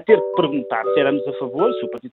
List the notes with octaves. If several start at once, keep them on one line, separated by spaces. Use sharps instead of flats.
G4 B4 D5 A#5
B5
G4 B4 D5 D#6
F#4 A4 D5 E6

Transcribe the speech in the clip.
ter que perguntar se éramos a favor, se o Partido